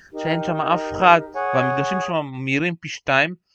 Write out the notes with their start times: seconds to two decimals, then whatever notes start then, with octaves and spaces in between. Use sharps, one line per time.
0.12 D#4 G4 A#4
1.35 G#4 C#5 F#5 G#5 D#6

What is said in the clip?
שאין שם אף אחד, והמנגשים שם מהירים פי שתיים.